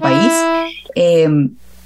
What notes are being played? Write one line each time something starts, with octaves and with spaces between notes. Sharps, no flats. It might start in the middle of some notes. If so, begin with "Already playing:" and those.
E4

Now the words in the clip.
país. Eh,